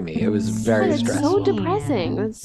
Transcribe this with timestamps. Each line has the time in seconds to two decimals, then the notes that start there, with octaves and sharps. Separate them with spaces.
0.16 A#3
0.21 A2 A3
0.44 A2
0.67 A2 A#3
0.90 A2
1.13 A2 D4
1.36 A2
1.60 A2
1.82 A2
2.05 A2 C4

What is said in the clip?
me. It was very But stressful. so depressing. That's-